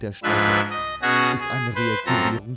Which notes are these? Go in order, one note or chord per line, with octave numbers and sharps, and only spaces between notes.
G#2 F3 D4 B4 E5
D#5
B2 C#4 F#4 G#4 F#5 A#6
G#4
B4 C5
F#2 F3 C4 A4 A#5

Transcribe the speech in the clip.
der Strecke? Ist eine Reaktivierung